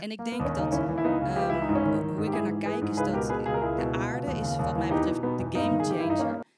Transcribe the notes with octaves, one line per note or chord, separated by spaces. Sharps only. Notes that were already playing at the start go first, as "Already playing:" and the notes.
A#3
B3
D#2
C#4
C#3 D#4
D#2 C#4 E4
E3
E4
C#2 B3 D#4
C#3
C#2 G4
E3 E4
D#4
G#2
C#4 E4
D#3
D#3
G#2
G4
G#2 E4 G#4
E3
E3 G#4 B4
G#2
C#2 G#4 B4
B2 G4 A#4
B2 G#4 B4
C#2 G#4
A#4
C#2 E4 G#4
B2
B2
C#2
D#2
C#3
D#2
E3
E2 D#4 G4
B2
B2 B3 D#4
E2
G2 B3 D#4
D#3
G#4
D#3 G4
G2 E4
D#4
A#3 C#4